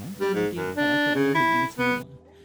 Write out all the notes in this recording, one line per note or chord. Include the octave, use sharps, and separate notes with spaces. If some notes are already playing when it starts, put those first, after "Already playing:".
G3
G#2
F#2
D4
C#3
E4
B3